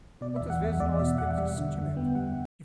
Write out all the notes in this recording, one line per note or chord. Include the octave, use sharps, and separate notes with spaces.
B2 D5
E5
E2
F#5
E2 E5
E2 D5
B2 E5
E2 F#5
F#5
G3 E5
D3 E5
F#2 F#5
B3 G5
G3 F#5